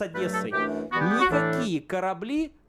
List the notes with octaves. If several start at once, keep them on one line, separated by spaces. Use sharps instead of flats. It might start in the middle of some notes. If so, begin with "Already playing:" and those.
G2 F#3 A3 B4
A4
F#2 E3 A3 D4 G4
G2 E3 B3 F#4
G4
G4
F#4
A2 E3 A3 D4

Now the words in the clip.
Одессой, никакие корабли